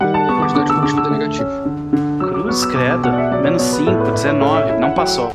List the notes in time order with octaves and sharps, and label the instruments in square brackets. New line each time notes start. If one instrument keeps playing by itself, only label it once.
[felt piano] G3 [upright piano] F#5
[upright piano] A5
[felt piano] B3 [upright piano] C#6
[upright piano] D6
[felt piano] D3 [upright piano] D6
[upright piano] E6
[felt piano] D3 [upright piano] D6
[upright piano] E6
[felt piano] A3
C#4
D3
D3
[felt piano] F#3 [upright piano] E6
[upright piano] D6
[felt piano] B3 [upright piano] C#6
[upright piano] E6
[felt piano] B2 [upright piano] D6
[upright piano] D6
[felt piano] B2 [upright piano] F#5
[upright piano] D5
E5
[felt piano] F#3 [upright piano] D5
[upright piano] C#5
[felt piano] B3 [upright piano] C#5
[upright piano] B4
[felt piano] A2 [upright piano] A4
[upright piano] B4
[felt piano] A2 [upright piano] B4
[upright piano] C#5
[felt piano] C#4 [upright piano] A4
[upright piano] E5
[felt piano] E4 [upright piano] E5
[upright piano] F#5
[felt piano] F#3 [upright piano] G5